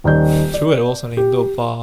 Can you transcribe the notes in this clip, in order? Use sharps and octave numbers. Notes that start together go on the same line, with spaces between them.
D#1 D#3 D5 G6
D5
G4